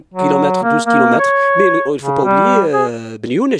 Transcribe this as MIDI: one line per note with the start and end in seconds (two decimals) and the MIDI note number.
0.14 0.58 54
0.63 0.80 58
0.86 1.17 58
1.20 1.88 73
2.01 2.23 49
2.24 2.61 55
2.73 2.84 68